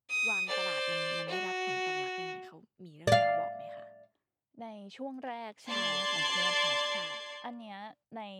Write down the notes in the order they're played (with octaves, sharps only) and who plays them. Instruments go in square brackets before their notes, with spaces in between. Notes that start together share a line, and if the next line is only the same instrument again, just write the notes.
[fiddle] D#6
C5 D5
F#4
[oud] D5 F5
[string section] D5 A5 C6 G#6 C7